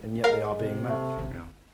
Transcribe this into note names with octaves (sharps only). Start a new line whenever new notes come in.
G#3 A#4 F5
C3
A3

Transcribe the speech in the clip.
and yet they are being mapped. Yeah.